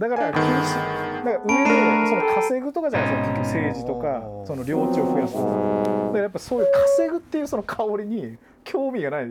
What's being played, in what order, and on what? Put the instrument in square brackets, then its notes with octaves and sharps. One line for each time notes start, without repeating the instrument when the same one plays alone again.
[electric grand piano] D4 G#5
[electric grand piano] G1 D#3 [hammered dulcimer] A3 B3 G#4
[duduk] C#4 [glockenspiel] A5 B5 D7
[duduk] A3 [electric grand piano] D4 A#4 [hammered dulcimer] F#4 C5 [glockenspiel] A#5 C7 D#7
[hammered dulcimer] G4 [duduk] A4
[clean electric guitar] G#2 B2 C4 C#4 D#4
[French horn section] F3 F#3 B3 C4
G#2 B2 G3
C#5